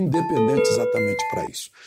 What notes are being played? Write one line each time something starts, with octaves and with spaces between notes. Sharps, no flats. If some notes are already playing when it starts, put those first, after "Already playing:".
A5
A4
B4
B4
C7
A5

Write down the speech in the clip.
independente exatamente para isso.